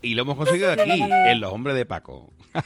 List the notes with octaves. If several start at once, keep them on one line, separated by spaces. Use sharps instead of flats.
C5
C#5
D#5
F5
G#5
F#5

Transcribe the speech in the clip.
Y lo hemos conseguido Sí. aquí, en Los Hombres de Paco.